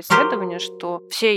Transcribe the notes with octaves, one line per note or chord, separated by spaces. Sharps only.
F#3 F4 G4 A#4 C5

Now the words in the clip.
исследования, что все